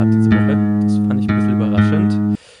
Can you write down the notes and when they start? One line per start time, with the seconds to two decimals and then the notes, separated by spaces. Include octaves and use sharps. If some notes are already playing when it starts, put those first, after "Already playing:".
Already playing: A2
0.32 G#2
1.29 G#2
1.78 G#2